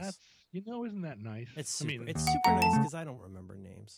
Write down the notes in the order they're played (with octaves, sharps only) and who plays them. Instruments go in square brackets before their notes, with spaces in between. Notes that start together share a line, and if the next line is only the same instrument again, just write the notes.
[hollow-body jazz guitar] D#2
[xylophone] F#5
[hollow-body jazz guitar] F2 A3 A#5 [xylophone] F#5
[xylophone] A5
[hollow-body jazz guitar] C#3 A3